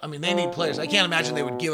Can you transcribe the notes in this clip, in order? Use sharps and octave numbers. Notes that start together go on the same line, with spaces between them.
F3
G#1
D4
B2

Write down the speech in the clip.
I mean, they need players. I can't imagine they would give